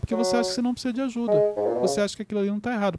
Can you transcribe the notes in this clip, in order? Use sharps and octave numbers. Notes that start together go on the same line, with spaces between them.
F#3
G#3
G#2
A#2
B2
C#3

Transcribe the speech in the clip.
Porque você acha que você não precisa de ajuda. Você acha que aquilo ali não está errado.